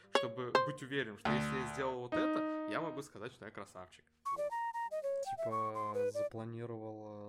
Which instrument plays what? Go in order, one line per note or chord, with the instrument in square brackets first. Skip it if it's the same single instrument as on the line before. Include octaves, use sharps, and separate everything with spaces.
[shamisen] C#5
C5
[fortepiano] D2
[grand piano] D#4
[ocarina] C#6
D5
A#5
A#5
D#5
C#5
G5
E5
C#6
C6
B4
D5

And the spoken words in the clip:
чтобы быть уверен, что если я сделал вот это, я могу сказать, что я красавчик. Вот. Типа, запланировал...